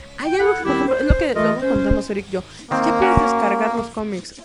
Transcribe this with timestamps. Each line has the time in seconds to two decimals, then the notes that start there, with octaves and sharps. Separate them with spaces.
0.25 G5
0.40 E4 A4 F#5
0.64 D#3 G3 C4 E4 G4
0.88 C5
1.35 E3 A3 F4 A4 A#4 D#5
1.61 C#4 C5
2.71 D#3 A#3 C4
3.02 C#4 F#4 A#4